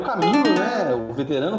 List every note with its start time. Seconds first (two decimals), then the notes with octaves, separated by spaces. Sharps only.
0.22 G#4
0.33 D4
0.45 D#4
0.56 B3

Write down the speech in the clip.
Camilo, né? O veterano